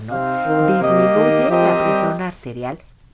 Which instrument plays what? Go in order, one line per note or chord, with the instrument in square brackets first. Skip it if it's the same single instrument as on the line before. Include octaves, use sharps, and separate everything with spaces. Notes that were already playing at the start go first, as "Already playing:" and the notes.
[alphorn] C3 [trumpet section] C4 D#4 C5 F5
[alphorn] D#3
[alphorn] C3 [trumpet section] A#3 G4 D#5
[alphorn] D#3
[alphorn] F3 [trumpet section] C4 G4 A#4 D#5 G5
[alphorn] G3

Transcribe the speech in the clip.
¿no? Disminuye la presión arterial